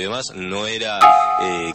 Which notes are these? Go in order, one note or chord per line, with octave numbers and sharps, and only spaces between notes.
F5 F#5 G#5 D#6 E6